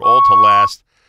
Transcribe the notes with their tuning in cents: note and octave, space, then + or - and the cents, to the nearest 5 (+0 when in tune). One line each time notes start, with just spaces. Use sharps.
C#6 +0